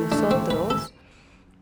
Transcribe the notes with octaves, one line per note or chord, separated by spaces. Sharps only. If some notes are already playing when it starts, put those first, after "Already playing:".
Already playing: E3 A3
A3 D4
C4
A3
B4
A4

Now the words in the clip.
los otros,